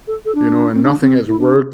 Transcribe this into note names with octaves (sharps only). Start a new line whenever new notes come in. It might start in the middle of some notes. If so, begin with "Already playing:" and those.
A4
A4
D4
C4
D4
C4
E4
D4